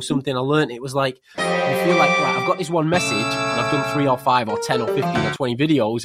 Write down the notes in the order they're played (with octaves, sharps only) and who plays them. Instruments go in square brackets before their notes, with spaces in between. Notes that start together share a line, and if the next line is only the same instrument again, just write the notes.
[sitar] F2 D#5 [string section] F3 F#3 G4
[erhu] D6
[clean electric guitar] B1 G2 C#3 [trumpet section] A3 C#4 [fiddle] D6 E6
[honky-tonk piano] A#4
A4
G3
F3
D2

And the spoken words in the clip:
Something I learned. It was like you feel like, right, I've got this one message and I've done three or five or 10 or 15 or 20 videos.